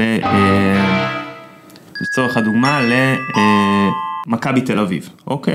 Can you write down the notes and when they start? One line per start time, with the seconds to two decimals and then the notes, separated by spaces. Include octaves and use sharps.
0.23 G2 C#3 B3 G5 D#6
0.73 C2 D4 E4 A#4 E5
1.95 G#6
2.63 D6 B6 E7
3.34 A5 B5 C6 G7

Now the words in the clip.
אה, לצורך הדוגמה למכבי תל אביב, אוקיי?